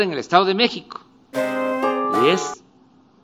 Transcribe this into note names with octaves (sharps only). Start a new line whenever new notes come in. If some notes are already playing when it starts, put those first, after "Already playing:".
C3 G#3 C4 D4 C5
G#4 D5 A#5
D3 A#3 F4 F#5 D6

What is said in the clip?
en el Estado de México. Y es